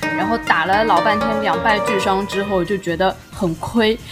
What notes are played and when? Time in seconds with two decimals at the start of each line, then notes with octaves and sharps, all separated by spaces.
0.03 D#4
0.47 F5
0.73 D#4
0.97 D5
1.21 C#4
1.53 A#3
1.69 D5
1.87 B4
2.32 D#5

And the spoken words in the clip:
然后打了老半天，两败俱伤之后就觉得很亏，